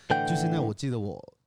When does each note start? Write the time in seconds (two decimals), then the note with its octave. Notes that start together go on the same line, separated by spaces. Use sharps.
0.10 A2 D3 E3 F#5 G5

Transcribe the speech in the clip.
就现在，我记得我